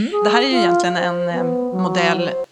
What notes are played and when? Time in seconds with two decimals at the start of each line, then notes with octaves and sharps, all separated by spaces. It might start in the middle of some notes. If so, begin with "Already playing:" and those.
0.12 G#4
0.51 F4
0.96 C5
1.33 B3
1.72 F#3
2.18 C5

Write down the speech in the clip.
Det här är ju egentligen en eh, modell